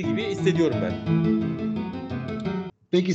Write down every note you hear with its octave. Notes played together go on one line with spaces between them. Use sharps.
A2 E4
G4
E3 F#4
E4
A2 D#4
B3
E3 A3
A3
C3 B3
A3
F#3 B3
C4
C3 B3
A3
F#3 G3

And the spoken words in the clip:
gibi hissediyorum ben. Peki